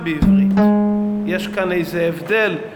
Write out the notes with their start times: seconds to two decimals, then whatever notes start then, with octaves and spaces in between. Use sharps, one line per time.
0.22 G3
0.57 G#3